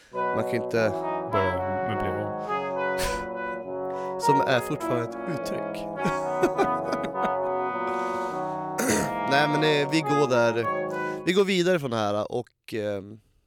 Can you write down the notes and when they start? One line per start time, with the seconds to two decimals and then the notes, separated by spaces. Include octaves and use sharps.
0.14 B2 F#3 B4
0.72 F#2 E3
1.01 D#4
1.30 F#2 C#3 F#3 E4
1.59 F#4
1.89 G#2 D#3 F#3
2.46 F#2 C#3 F#3 G#4
2.76 B4
3.04 A#2 F#3 B4
3.34 B4
3.63 F#2 C#3 F#3
3.92 B4
4.22 B2 F#3 A#4
4.50 G#4
4.79 A#2 F#3 E4
5.09 C#4
5.37 G#2 E3
5.95 F#2 D#3 F#3 C#4
6.25 B3
6.54 F#2 C#3 E3 B3
6.83 B3
7.12 F#2 C#3 F#3 B3
7.42 B3
7.70 A#2 F#3
8.29 F#2 D#3 F#3
8.87 G#2 E3 A#3
9.46 B2 F#3
10.03 A#2 F#3 G#4
10.32 A#4
10.62 G#2 D#3 F#3 C#5
10.91 B4